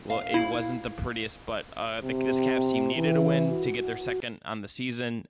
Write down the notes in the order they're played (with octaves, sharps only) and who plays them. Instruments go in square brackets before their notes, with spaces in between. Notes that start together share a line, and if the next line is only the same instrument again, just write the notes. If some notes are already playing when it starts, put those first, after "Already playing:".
[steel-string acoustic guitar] F5
[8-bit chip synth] E4
[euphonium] C3
E3
F#4